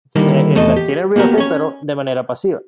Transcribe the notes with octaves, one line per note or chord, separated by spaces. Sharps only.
D3 D#3 G3 A#3 D#4 E4
E2 A3 A4 D#5
G4
A#3 B3 F#4 G4 A#4
C#4 C#5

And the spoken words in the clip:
invertir en real estate, pero de manera pasiva.